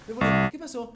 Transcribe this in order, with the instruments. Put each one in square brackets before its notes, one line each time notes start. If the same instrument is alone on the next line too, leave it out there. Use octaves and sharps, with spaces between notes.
[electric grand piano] C2